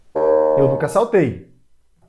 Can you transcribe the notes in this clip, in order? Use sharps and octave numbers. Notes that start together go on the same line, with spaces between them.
D#2